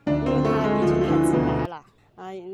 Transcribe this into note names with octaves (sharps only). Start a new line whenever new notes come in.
D2 D4
C4
D3
A3
A3
G#3
D2 F3
F3
D3 E3
D2 B2